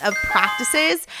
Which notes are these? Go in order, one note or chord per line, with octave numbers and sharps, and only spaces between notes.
D#5 G6 C7
G#5 D6
C6 D#6
C#6